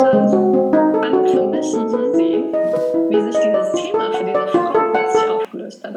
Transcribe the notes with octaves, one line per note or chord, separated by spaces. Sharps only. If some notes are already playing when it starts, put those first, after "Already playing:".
Already playing: C4
G#3
F#4
C4
D#4
A4
F#4
C4
D#4
A4
B4
E4
G#4
D#5
B4
E4
G#4
D#5
D5
F4
A4
F#5
D5
F4
A4
F#5
A4